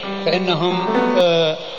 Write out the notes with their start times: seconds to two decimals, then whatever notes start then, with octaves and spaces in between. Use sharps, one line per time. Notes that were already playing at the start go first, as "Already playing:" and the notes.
0.03 G3
0.71 F#3
0.80 G3
0.87 A3
0.95 B3